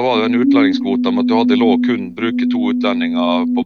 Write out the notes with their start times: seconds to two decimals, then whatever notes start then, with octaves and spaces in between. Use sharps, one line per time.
0.13 B3
0.43 C#4
0.73 B3
2.21 B3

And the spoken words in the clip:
var det en utlendingskvote om at du hadde lov kun bruke to utlendinger på